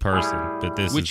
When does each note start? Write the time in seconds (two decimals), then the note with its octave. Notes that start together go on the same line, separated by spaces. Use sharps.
0.12 A2 G3 E4 G#4